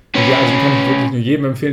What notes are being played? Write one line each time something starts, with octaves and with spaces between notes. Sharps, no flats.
C#4 B4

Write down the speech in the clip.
ja, also den kann ich wirklich nur jedem empfehlen.